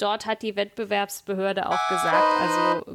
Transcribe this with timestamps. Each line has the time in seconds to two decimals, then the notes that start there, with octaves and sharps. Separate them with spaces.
1.71 E5 F#5 G#5 D6
2.12 D#4 B4 C5 D#5 B5